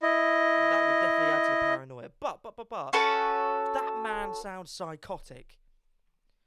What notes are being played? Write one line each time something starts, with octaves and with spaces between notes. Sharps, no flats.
E4 D#5
C#4 F#4 A4 B4